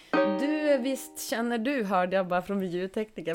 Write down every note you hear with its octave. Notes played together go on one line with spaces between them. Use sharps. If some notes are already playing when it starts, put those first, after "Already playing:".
D#4 G4 C#5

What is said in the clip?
Du, visst känner du, hörde jag bara från min ljudtekniker.